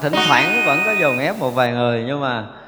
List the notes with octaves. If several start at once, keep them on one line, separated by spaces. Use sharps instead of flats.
D#4 F#4
D#7